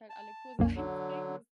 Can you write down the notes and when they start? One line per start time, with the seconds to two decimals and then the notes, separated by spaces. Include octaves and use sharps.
0.10 A5
0.59 B1 F2 A#3
0.75 D3 F#3